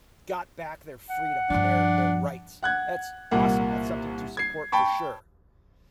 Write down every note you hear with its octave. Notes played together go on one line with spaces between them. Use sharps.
F#5
G2 F3 D4
F#5 F#6 G#6
C2 A#2 A#3 F#5
G#6 C7
G5 A5 B5 C#6